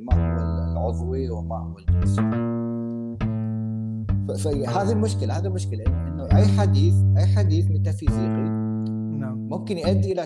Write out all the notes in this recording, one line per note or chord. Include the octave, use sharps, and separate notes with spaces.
E2
F2
G2
A2
A#2
A2
G2
A2
A#2
G2
E2
G2
A2
G2